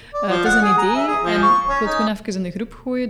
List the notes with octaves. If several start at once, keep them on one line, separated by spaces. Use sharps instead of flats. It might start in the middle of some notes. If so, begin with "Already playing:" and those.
D5
F3
F#5
G#4
A#5
E5
G#4
F3
C#6
C#4
D#4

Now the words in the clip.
Eh, het is een idee en ik wil het gewoon even in de groep gooien.